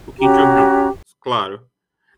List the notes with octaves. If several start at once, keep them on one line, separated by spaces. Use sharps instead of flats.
C#4 F#4 G4 A#5